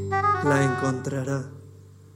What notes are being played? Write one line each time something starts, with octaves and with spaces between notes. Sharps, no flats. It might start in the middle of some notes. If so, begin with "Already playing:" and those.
G4
G#4
F#4
D4
F#4